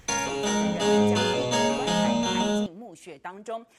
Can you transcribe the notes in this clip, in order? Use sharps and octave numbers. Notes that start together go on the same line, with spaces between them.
C#4 F4 A#4 C#5
C#3
G#3 D#4 A#4
F2
C#3 G#3 D#4 G#4
G#2
F#3 B3 F4 G#4
B2
A#3 D#4 G#4 C#5
C#3
F3 G#3 D#4 G#4
A#2
F#3 A#3
G#3